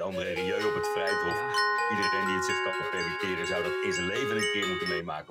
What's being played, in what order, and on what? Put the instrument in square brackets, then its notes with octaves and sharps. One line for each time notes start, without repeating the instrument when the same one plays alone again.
[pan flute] C#5
C5
[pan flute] A#4 [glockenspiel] G#5
[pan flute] G#4 [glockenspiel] C6 F#6 A#6
[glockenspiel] G#5
C6 F#6 A#6
G#5
C6 F#6 A#6
[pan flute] A#4 [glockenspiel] G#5
[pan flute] G#4
[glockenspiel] C6 F#6 A#6
[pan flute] F#4
G#4
[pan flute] F#4 [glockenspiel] F6
[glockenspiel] G#6 C#7 F7
[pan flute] F#4 [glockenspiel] F6
[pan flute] G#4
F#4
[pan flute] G#4 [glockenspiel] G#6 C#7 F7
[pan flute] F#4
[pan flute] G#4 [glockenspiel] F6
[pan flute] F#4
G#4
[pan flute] F#4 [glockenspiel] G#6 C#7 F7
[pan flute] G#4
[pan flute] F#4 [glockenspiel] F6
[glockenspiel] G#6 C#7 F7
[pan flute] G#4 [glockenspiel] D#6
[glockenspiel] A#6 C#7 F#7
[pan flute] F#4 [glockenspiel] D#6
[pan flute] G#4
[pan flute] F#4 [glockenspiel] A#6